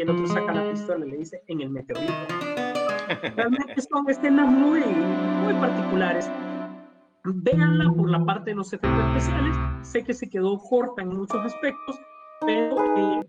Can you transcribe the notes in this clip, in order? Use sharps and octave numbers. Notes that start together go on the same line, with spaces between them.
F3
G#3
G#3
E4
D#3
F3
D4
B3
D5
G#3
F#3 C4 D4 E4 F4
E3
F3
C#2 A2 C3
D#5 D6
D#4
G#4 B4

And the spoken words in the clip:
el otro saca la pistola y le dice, en el meteorito. Realmente son escenas muy, muy particulares. Véanla por la parte de los efectos especiales. Sé que se quedó corta en muchos aspectos, pero eh,